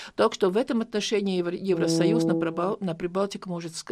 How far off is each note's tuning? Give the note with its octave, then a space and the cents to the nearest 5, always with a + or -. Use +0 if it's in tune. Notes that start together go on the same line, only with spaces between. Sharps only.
E3 -5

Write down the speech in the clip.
Так что в этом отношении Евросоюз на, на Прибалтику может